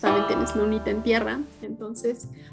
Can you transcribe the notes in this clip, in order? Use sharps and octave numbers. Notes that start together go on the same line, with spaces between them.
E3 G3